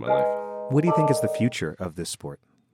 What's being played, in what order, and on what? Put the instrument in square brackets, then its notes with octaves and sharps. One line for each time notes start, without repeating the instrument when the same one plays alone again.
[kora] G#3 [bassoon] D#4 [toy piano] B4 G#5
[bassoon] D#3 [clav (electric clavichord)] A4 D5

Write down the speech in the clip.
my life. What do you think is the future of this sport?